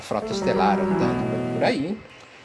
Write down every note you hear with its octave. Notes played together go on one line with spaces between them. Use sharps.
A3
G3
F#3
G3
F#3
E3
B2
A2
B2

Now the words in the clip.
frota estelar andando por aí.